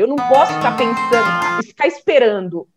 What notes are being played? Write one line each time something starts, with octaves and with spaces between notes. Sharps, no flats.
B3
A4
D#3
A3
C4
C5
F4
F3
F4